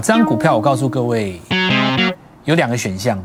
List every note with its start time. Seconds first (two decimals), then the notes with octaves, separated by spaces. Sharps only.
0.15 D#4
1.52 F#3
1.70 C3 G#3
1.98 F#3 A#3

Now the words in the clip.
这张股票我告诉各位，有两个选项。